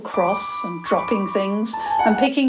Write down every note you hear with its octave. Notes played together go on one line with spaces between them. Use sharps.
B5 D6
C#6
B5 D6
A5
G#5
F#5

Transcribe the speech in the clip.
cross and dropping things and picking